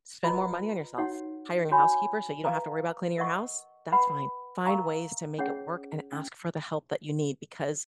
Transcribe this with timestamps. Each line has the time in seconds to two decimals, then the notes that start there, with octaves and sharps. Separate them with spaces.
0.24 F4 B4 D#5 A#5
0.98 D#4 F#4 C#5 F#5
1.71 F#4 C#5 G#5 B5
2.45 B4 F5 A#5
3.18 A#4 D#5 F#5 C#6
3.92 B4 F#5 B5
4.66 A#4 F5 A#5 C#6
5.39 C#4 G#4 C#5 F#5
6.12 C#4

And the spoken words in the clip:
Spend more money on yourself. Hiring a housekeeper so you don't have to worry about cleaning your house, that's fine. Find ways to make it work and ask for the help that you need because